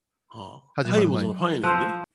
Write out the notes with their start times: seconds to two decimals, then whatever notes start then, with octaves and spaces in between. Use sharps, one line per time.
0.85 F#3
1.64 F3 C5 E6 F#6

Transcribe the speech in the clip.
ああ始まる前にハイボーズのファンやねんで。